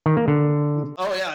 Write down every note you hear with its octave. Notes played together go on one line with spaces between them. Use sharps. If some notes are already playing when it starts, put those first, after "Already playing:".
D#3
A#3
D3